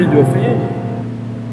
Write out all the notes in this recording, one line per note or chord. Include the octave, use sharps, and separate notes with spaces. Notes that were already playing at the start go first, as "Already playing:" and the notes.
C2 C3 D#3 C4 F4
G#2 F3 A#3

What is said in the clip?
into a family.